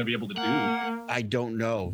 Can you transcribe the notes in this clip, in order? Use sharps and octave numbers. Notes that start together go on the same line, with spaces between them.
A#3 F#5